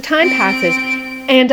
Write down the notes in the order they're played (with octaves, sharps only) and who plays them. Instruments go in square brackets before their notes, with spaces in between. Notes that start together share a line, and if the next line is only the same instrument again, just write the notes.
[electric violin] C4 D7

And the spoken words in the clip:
time passes and